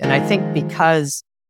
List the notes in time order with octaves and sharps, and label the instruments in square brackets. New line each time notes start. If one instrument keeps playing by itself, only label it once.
[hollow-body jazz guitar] D#3 F3 G#3 A#3 F4 A#4